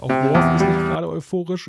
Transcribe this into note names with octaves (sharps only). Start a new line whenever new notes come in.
C3
E2
G3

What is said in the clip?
Auch Worf ist nicht gerade euphorisch.